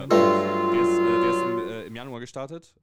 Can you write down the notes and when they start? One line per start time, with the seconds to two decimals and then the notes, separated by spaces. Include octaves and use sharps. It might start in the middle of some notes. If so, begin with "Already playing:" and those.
0.11 G2 F#3 A3 F4